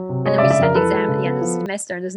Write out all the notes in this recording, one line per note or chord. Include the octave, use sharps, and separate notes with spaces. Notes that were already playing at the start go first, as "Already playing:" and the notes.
Already playing: F#3
C3
G#3 C#5 D#5
D5 E5
C#3
D5 E5
F2 A#4
E3 A4 B4
G#3
C#3
B3
F3